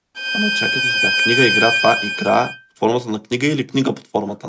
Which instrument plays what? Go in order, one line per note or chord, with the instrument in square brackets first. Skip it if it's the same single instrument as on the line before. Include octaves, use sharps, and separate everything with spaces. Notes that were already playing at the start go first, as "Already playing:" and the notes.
[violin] G6 D#7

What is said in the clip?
Ама чакайте сега, книга, игра, това игра под формата на книга или книга под формата